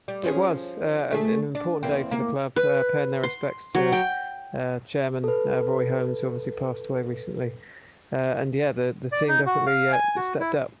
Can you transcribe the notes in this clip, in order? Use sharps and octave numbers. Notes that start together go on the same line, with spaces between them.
G3
F3 C#4 G#4
A3 G#4
D4
E2 A#3 C4
A#3
B4
C6
F#3
G5
A4 B4
D5
D#4
F#4
F5
G#5
F#4
E4